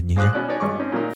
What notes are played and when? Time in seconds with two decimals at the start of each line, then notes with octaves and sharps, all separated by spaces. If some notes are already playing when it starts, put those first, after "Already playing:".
0.16 G#3 F4 C5 D6 D#6 F#6
0.33 B2 C#4 D5 F#6
0.48 D#4 B4 C#5 D5 G#5
0.60 G#1 G2 G#4 C#6 D6
0.79 C4 C#4 D#4
0.92 A#2 F#3 A#3 D#4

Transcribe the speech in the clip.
你是